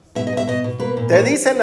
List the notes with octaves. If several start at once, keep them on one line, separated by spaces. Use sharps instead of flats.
B2 E5
D#5
B2 E5
B2 D#5
B2
A#3 B4
A#2
A#3 C#5